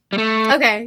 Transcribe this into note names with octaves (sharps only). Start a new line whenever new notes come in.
G3
A3